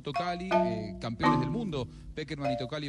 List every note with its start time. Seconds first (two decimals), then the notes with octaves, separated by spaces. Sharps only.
0.14 F5 C#6
0.51 F#3 F4 D#5 E5 A5
1.23 D#3 B3 D#4 F4 C6 D6
2.44 D5 F5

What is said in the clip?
Tocali, eh, campeones del mundo, Peckerman y Tocali